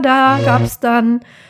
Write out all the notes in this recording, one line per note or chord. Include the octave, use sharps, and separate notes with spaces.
A#2 C#5